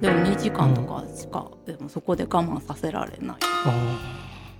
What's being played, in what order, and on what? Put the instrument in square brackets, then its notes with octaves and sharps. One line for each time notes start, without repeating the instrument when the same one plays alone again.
[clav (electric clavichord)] D#3 F#3 A#3 B3 C#4
[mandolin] F4 D#6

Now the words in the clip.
でも2時間とかしか、でもそこで我慢させられないから。あ